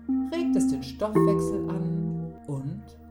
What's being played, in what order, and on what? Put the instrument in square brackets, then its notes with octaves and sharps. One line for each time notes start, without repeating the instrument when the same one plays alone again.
[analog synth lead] C4
[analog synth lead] E3 [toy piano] E4 G4